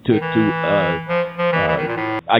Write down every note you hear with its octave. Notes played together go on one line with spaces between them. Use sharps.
D#3
E3
F3
F3
E3
E3
D#3
A#2
A2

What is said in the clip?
to to uh, uh, I